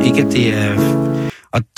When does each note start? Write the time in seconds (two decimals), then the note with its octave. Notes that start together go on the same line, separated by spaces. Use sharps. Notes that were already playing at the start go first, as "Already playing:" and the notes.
Already playing: A2 G#3 C#4
0.76 C#3 E3 A3